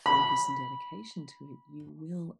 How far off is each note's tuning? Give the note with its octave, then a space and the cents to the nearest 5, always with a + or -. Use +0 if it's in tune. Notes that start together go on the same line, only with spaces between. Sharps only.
B5 -15